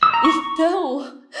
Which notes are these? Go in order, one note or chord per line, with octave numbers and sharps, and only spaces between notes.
E6
A#5
C#6
C#6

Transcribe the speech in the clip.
Então,